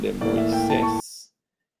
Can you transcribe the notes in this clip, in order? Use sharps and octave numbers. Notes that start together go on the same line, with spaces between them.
A2 E3 A#3 D5
E5
G5
A5
C#6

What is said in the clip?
de Moisés,